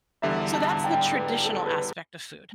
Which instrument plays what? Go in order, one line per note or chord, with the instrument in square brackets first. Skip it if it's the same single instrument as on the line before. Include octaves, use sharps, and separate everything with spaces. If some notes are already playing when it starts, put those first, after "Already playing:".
[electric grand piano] E2 D3 G3 [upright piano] E5
[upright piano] A5
G5
B4
A4
B4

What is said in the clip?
So that's the traditional aspect of food.